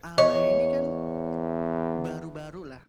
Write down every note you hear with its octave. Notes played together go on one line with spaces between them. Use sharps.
E2 C#5 D#5